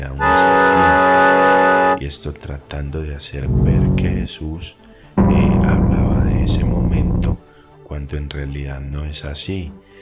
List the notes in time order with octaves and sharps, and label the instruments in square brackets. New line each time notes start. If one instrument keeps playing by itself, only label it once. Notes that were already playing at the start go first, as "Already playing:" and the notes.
[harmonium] F#2 F#3 C#4 G#4 B4 A5
[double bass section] F#1 B1
[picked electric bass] D1 A#1 F2 G3